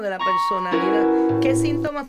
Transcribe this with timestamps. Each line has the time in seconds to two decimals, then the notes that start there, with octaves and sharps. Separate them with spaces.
0.19 A#5 C#6 A#6
0.71 C#4 E4 F#4 A#4 B4
1.29 A2